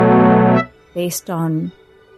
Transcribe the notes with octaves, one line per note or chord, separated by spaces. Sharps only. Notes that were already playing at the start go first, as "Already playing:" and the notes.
Already playing: B2 F#3 A3
E5